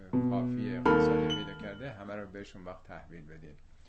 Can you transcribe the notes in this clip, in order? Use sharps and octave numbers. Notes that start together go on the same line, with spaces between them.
B2
D#2 D#3 A4 B5 F6
F#7